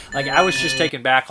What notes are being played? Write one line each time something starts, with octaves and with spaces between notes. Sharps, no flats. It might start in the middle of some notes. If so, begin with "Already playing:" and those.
C#3 A6
D#7 F#7
C3 A6